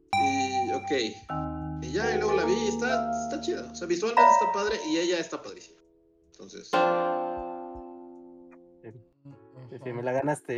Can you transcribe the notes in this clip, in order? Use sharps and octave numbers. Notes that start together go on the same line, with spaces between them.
G2 G5
D#2 D#3 C4 G#5 E6
F#4 A4 B4 F#5 G5
G4 A4 B4 G#5 D6
A#3
E5 F5 E6 F6
C#5 D5 E5 F5 A#5 B5
F3 C4 D4 F4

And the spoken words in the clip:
y ok. Y ya, y luego la vi y está, está chida. O sea, visualmente está padre y ella está padrísima. Entonces, Sí, sí, me la ganaste.